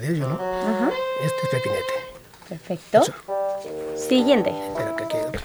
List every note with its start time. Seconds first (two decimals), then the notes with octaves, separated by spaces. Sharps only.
0.20 C3
0.39 F#3
0.91 C5
3.28 G3
3.64 D#2
4.17 G2
4.75 E4
5.10 D#4